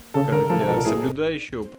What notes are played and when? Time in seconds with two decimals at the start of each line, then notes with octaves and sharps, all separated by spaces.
0.14 C#3 A4
0.32 D3 A#4
0.49 F3 A4
0.58 C3
0.67 B2 A4
0.76 A#2
0.85 A2 G#4